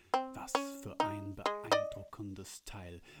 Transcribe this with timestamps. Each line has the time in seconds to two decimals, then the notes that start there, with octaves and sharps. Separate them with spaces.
0.14 C4
0.55 C#4
1.00 D#4
1.46 G#3
1.72 D5 D#5